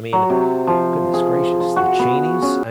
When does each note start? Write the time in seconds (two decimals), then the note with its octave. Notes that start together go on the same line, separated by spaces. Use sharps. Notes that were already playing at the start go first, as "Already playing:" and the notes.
0.13 F#3
0.30 C3
0.67 F3
1.14 G#4
1.60 F4
1.76 F#4
1.99 B3
2.42 C#4